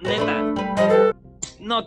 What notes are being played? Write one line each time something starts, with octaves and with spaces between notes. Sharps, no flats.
B3 C#4 F#4
A3 D4 B4
G3 B4
F3 G3 C5 D#5
A4 B4